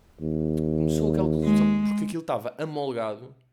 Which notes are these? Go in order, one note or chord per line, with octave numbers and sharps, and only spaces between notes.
D#2
G#3